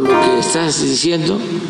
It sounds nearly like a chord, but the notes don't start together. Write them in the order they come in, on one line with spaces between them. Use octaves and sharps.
G4 F4 D#4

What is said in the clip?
lo que estás diciendo,